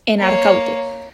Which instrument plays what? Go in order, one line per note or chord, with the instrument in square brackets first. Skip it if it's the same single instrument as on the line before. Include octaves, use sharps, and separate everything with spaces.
[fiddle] A#3 C#5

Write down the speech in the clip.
en Arcaute.